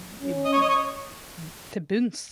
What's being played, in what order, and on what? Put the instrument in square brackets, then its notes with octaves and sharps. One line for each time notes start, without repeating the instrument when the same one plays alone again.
[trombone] C#4
[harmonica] D#5
C#5
D#5
C#5